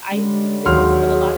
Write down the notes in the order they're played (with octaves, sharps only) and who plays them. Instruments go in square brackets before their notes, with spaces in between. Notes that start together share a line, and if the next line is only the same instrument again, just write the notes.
[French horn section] D3 G3 C#4 [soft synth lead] G#3
[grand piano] D#2 C6 F6 [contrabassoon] F#3 [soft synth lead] G#4